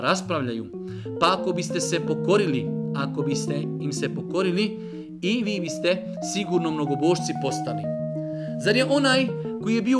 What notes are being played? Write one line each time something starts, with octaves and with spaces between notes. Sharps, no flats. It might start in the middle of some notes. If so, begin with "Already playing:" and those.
Already playing: F#4
F#3
A2
C4
F4
F#3 F#4
A2
C4 A4
A#4
F4 A4
A3 C5
D#3
C4 C5
D#3 A#4
A4
A3 A#4
D#3
C4
D#3
A3
D#3
C4
D#3
A#4
A3 A4
D#3 F4
C4 F#4
D#3 F#4
A3 F4
F3
F#4
D#4
A4
F3
A3
F3
D#4
F3
A3 A#4
F3
C5
D#4
D#5
F3
A3 C#5
F3
D#5
D#4 F5
F3
F5
A#3 F#5
D#3 A5
D#4 F#5
D#3 F#5
A#3 F#5
D#3 F#5
D#4 F#5
D#3 F5
A#3 D#5
D#3
D#4
D#3
A#3
D#3
D#4
D#3
C#5
F#3 C5
D#3 A#4
A#3 A4
D#3 F#4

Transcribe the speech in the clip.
raspravljaju. Pa ako biste se pokorili, ako biste im se pokorili, i vi biste sigurno mnogobošci postali. Zar je onaj koji je bio